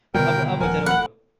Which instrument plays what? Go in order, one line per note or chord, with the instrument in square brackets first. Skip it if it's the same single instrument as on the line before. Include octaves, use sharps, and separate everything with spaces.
[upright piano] G1 [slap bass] B2 D#3 G3 [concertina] A#4 G5
[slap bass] D#1 F3 [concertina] A#4 [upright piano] F#5 G#5
[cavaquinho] F#5 [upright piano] B5 F#6 F#7